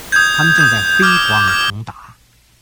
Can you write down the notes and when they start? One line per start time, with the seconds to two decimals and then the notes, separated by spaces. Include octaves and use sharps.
0.12 D#6 G6 G#6
0.58 D#6 G6
1.03 D6 F6
1.48 D6 F6